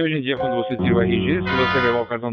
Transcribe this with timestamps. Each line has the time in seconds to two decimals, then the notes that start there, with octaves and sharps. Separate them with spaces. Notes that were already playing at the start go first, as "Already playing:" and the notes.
0.37 C5 F#5
0.79 A1 F#2
1.47 D#4 F4 B4